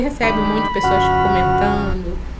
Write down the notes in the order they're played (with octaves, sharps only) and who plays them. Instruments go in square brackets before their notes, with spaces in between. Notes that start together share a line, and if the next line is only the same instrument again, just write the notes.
[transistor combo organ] D#3 G3 D4 [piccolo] B5
[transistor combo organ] F2 C#3 F6 [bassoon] F#4